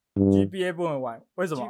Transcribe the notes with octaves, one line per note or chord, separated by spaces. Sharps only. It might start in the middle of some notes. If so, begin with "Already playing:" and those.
G2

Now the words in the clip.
？GBA 不能玩，为什么？